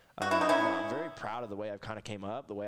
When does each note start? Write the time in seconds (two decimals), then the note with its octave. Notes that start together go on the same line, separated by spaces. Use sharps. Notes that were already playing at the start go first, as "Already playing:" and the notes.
0.22 F#4
0.31 E4
0.41 D#4
0.49 C#4 E4